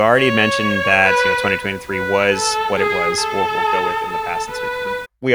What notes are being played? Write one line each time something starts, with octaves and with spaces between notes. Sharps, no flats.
C#5
B4
B4
A4
G#4
A4
A4
B4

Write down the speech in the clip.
already mentioned that you know 2023 was what it was. We'll we'll go with in the past since we